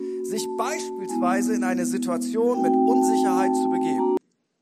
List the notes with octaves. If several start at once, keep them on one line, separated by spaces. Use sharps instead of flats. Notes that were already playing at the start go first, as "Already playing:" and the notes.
Already playing: A#3 C#4 F#4 B5
A5
G#3 B3 E4 G#5
A3 C4 D#4 F#4 G5
A5
A5
A#3 D4 F#4 A#5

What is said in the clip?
sich beispielsweise in eine Situation mit Unsicherheit zu begeben.